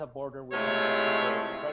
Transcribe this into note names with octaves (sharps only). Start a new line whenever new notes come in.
C3 G#3 A3 E4 F4 C#5